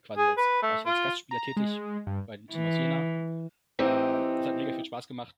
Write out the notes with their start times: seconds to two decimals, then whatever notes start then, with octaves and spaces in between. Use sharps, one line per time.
0.17 G#4
0.38 B4
0.62 A3
0.86 F4
1.31 A#5
1.57 G#3
2.07 G2
2.52 E3
3.79 E3 C4 D#4 G4